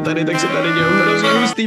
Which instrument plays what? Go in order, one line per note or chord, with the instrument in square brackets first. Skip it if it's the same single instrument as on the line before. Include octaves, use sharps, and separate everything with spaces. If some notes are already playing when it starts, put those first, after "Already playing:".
Already playing: [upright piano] D#3
[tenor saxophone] C4
C#4
D4
[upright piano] E3
[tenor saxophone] C#4
B3